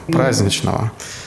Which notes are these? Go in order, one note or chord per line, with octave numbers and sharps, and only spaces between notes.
E3
C4
D#3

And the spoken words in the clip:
праздничного.